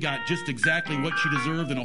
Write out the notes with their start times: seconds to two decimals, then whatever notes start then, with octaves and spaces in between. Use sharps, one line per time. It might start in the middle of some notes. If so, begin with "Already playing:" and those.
0.06 A#4
0.64 G6
0.86 G3 C4 D#4
1.11 G#4 D6 F6 G6
1.36 B3 A#4 C#6 F6
1.59 E5